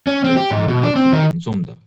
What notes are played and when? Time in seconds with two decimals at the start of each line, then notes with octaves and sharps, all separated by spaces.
0.07 C#4
0.24 C4
0.36 G4
0.51 G#2
0.68 B2
0.83 D4
0.96 C4
1.13 D#3